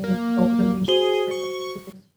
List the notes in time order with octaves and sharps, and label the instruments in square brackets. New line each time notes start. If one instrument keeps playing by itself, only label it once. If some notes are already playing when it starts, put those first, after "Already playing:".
[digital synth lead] A#3
[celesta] F#4 C5 G7 [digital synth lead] G#4
[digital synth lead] C#6